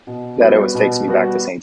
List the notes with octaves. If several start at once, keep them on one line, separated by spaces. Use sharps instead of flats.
B2
G3 B3 F#4
B2
G3 B3 F#4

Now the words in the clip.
that always takes me back to St.